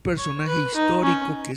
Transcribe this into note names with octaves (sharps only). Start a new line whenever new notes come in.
C#5
B4
D#4
C#4